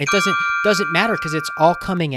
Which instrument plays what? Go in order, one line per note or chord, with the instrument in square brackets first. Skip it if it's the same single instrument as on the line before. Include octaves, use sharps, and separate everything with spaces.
[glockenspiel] D6 F6 G6 D7 D#7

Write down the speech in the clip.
It doesn't doesn't matter because it's all coming